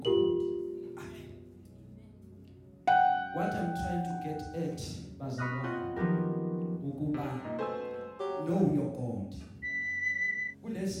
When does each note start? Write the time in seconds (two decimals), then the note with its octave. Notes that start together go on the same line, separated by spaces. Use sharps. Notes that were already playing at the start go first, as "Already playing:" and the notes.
0.05 F4 G4 A#4 F#7
2.87 F#5 G5
5.38 B5 C#6 D#6 F6 F#6 A#6
5.63 C4 F4 C#5 D#5 F#5 G5
5.96 D#3 F3 F#3 B3 G4 A#4
7.14 C3
7.44 A#2 D#4
7.59 B2 A3 C5 G#5 E6
8.20 F#3 G4
9.62 B6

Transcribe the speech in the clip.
God. Amen. What i'm trying to get at bazalwane ukuba know your god. Kulesi